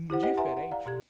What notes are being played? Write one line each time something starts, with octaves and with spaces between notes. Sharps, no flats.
E4 G4 C5 F#5
G4 C5 D#5 F#5 G5
B4 E5 F#5 G#5 A#5 C6
F#5
D5 F5 A#5
B2 G4 G#6